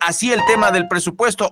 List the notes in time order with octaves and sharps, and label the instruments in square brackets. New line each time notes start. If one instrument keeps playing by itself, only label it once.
[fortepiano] A#5
B5
A#5
F5